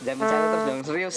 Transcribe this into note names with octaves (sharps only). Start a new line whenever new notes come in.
A3